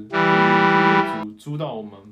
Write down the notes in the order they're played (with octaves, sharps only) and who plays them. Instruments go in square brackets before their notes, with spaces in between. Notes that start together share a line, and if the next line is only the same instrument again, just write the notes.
[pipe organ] E3 G3